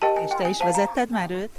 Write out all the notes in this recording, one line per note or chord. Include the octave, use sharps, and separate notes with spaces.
G4 A#4 D#5 G5 A5
G#5
G5
G#5
C5 F5 A5
A#5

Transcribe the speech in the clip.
És te is vezetted már őt?